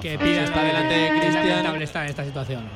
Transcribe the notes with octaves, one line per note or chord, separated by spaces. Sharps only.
D4
D#4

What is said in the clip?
Que pida está delante de Cristian. Es lamentable estar en esta situación.